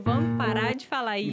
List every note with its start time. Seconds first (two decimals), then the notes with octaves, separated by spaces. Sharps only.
0.06 A#2
0.44 A3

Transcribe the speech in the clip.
Vamos parar de falar isso.